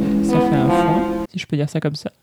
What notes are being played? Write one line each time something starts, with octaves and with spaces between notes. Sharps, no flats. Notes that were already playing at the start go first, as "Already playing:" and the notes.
Already playing: E3 G#3 C#4
B3
F3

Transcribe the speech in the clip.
que ça fait un foin, si je peux dire ça comme ça.